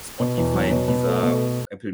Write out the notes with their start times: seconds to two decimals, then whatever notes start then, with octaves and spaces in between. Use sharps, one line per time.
0.20 B2
0.38 E2
0.54 F#3
0.71 B2
0.88 B2
1.06 A3
1.23 B2